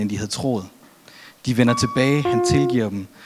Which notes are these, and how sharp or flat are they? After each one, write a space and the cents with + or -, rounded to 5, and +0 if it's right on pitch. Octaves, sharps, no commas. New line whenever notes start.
C#6 +30
F4 +25